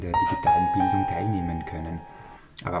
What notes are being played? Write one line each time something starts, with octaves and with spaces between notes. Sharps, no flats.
A#5
G#5
G5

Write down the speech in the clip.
der digitalen Bildung teilnehmen können. Aber